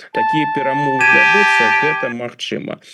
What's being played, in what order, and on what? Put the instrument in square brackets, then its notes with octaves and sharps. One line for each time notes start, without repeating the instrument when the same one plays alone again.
[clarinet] A5
[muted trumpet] G4 [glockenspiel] G#6 D#7 E7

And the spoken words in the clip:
Такія перамовы вядуцца гэта магчыма.